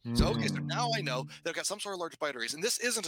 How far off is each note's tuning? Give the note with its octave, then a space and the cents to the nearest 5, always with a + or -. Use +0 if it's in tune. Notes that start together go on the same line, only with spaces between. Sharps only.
D3 +0 A#3 +10